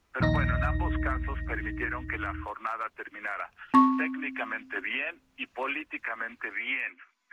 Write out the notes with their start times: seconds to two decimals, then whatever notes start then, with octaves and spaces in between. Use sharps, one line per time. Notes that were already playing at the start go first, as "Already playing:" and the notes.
0.20 A#1 D#2 D#4 A#6
3.74 C4 C#6